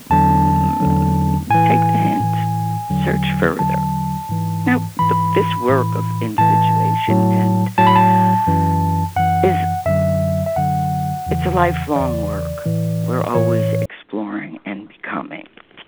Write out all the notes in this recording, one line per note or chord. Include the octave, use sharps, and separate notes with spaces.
E2 D3 F#3 A5
E2 D3 F#3
A2 E3 G#5
A2 E3
E2 D3 F#3
E2 D3 F#3 A5
G#2 E3
G#2 E3 B5
A2 E3
A2 E3 A5
A2 F#3
A2 F#3 A5
B5
A5
F#2 E3
F#2 E3 F#5
F#2 D3 F#3 E5
E5
F#2 D3 F#3 F#5
E2 C#3 E3
E2 C#3 E3 D5
A2 E3
A2 E3 C#5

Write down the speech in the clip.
mm, take the hint, search further. Now, this work of individuation and is it's a lifelong work. We're always exploring and becoming.